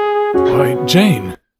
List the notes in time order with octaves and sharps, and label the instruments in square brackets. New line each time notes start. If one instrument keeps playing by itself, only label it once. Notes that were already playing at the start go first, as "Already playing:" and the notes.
Already playing: [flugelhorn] G#4
[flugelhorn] C#4 [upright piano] F#4
[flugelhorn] B3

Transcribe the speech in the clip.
Why, Jane,